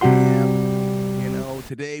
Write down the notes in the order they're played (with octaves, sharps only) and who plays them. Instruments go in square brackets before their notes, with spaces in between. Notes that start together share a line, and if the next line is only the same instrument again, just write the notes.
[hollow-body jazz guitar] C3 G3 F#4 F#5 C6